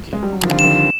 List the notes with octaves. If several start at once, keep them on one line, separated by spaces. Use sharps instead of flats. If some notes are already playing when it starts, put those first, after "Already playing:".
G#3
G3
F#3
D3 D#3 F3 G3 C4 F4
D#3 F3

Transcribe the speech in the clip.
की।